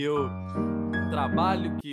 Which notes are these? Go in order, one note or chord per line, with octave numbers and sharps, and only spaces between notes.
F#2 D6
D#3 G3 A#3
F#2 G#6
D#3 G3 A#3